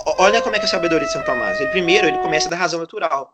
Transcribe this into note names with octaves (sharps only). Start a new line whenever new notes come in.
C5
E5
D#5
F#4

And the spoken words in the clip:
olha como é que é a sabedoria de São Tomás. Ele primeiro ele começa da razão natural.